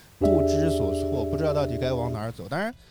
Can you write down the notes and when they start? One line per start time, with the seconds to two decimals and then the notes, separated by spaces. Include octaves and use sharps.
0.21 E2 D4 G4 G#4 D5 E5